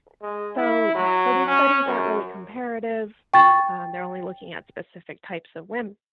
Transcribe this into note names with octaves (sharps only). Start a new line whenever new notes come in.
G#3
E4
F#3
C#4
F#2
G5 C#6 A6